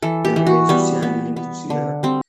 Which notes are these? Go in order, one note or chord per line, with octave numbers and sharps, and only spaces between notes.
E3 A4
G4
E3
F#4
G3 B3
B3
B3
D3
G3 C4